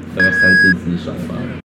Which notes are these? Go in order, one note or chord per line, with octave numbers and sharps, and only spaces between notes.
G#6